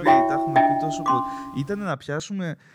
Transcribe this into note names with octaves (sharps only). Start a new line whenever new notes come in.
E4 F#4 C#5 E5 G5 C#6
D4 F4 D#5 E5 G5
C#4 C6 D6